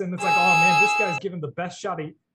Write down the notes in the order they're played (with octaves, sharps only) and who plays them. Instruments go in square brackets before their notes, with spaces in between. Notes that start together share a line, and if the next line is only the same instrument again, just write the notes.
[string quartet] G#4 E6